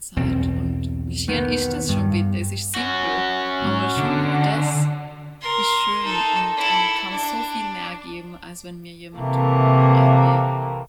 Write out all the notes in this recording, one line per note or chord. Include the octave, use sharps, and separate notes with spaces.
B1 E2 C4
D#3 B3
G2
C#4 F#4
D3
A#4 C6
D#4 A4
E4 A4
D4
C3 E3 A3 A#3